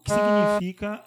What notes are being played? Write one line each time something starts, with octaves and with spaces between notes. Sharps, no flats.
G#3